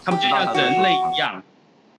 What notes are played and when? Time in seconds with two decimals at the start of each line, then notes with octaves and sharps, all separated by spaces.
0.11 G4
0.54 F#4